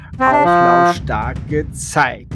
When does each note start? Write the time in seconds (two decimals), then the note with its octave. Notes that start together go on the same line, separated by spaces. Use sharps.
0.20 C4
0.32 D4
0.44 F3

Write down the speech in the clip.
auch lautstark gezeigt.